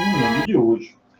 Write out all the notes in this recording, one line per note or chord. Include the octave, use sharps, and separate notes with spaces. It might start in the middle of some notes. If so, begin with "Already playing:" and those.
Already playing: G#5 B5
A#3 E4 G#4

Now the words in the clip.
No mundo de hoje.